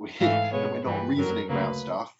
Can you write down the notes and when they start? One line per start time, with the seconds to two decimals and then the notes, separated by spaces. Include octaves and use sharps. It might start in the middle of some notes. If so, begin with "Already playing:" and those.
0.19 G#2 E3 A3 F5
0.51 B2 G#3 B3 C#5
0.84 G2 E3 G3 B4
1.16 F#2 D3 F#3 A#4
1.49 D2 C#3 F#3 A#3 B4